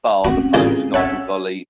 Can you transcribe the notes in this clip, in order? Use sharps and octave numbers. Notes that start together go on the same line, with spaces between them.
C4 C#4 F#4
A1 A#2 C#3 G#4
C#5 E5 F#5 A5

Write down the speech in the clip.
bar, the post, Nigel Golley,